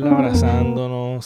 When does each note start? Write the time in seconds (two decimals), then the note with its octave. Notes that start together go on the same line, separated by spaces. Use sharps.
0.02 D4
0.10 C#4
0.18 C4
0.26 B3
0.34 F2 A#3
0.60 B3